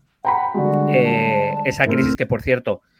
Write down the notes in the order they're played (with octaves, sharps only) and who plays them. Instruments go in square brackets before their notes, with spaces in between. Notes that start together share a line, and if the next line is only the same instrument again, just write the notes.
[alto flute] F#5 [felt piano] G5 A#5 B5
[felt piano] D3 G3 G#3 [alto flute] F#4
[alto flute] A5
[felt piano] A2 C4 [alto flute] A#4